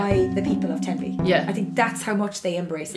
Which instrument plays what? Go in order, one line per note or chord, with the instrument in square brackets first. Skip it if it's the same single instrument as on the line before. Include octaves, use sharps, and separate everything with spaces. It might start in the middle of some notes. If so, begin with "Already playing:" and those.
[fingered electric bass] F#2 A#2 [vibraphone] F#3 C4
[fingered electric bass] G3 C#4 D4
E3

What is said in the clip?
by the people of Tenby. Yeah. I think that's how much they embrace it.